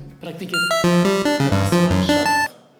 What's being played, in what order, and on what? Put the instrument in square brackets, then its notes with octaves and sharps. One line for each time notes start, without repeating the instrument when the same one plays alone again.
[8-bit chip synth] F6
E5
F3
G3
D4
C#3
G2
F3
F#2
D4
A5